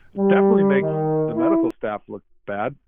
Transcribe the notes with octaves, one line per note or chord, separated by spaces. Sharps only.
G3
D#3
E4